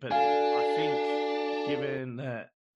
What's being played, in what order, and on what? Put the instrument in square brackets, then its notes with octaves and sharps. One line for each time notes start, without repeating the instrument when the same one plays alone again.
[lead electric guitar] D4 [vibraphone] F#4 A4 [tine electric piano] F5 G#5